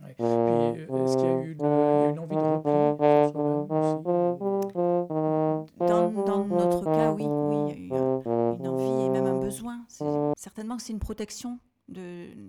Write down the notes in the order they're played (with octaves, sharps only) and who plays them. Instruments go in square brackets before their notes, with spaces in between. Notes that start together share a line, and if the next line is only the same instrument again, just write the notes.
[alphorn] A#2
C3
D3
D#3
D3
D3
D3
D#3
F3
G3
F3
D#3
F3
G3
F3
D#3
D3
C3
A#2
C3
D3